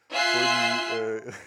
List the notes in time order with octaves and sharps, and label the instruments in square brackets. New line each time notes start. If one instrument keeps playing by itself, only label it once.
[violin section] F4 E5 G#5 C6 F#6 C7